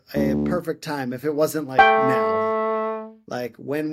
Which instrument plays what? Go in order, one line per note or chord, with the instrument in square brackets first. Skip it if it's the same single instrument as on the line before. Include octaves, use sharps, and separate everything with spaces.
[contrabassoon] D2
[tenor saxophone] A3 [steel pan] G5